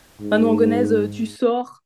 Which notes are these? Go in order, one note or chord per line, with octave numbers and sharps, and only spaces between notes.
G#2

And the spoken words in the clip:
Manon Angonaise, euh, tu sors?